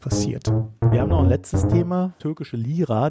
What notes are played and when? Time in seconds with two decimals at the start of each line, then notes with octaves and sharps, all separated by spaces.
0.12 G#2
0.47 A2
0.82 A#2
0.92 A2
1.00 G#2
1.10 F2
1.19 F#2
1.54 G2
1.63 G#2
1.72 A2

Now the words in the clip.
passiert. Wir haben noch ein letztes Thema, türkische Lira.